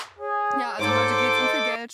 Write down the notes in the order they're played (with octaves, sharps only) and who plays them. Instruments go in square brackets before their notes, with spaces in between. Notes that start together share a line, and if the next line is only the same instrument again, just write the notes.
[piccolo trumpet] G#4 [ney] C#5
[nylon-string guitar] G#2 [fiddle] A4 D6 [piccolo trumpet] C5
[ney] D#5